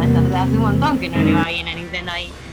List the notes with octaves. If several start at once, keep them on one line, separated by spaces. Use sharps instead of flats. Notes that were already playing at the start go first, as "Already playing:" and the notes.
Already playing: E2 C3 E3 G3 A#3 B3
C4
F#2 D#3 G#3 C4
C#4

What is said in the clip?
Eso, hace un montón que no le va bien a Nintendo ahí.